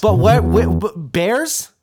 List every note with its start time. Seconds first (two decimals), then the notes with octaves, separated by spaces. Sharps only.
0.08 F#2
0.16 B2
0.23 F#2
0.31 D3
0.38 E2